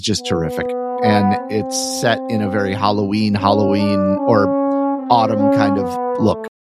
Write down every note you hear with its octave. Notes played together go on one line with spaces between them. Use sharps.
B3
B3
C4
C#4
D4
C#4
C4
C#4
B3
A3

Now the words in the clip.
just terrific. And it's set in a very Halloween, Halloween or autumn kind of look.